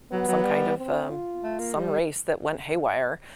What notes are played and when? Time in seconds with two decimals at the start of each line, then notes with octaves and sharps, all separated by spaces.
0.12 F#3 B3
0.28 F#3
0.44 G3
0.77 C4
1.10 F4
1.43 A3
1.59 A#3
1.76 G3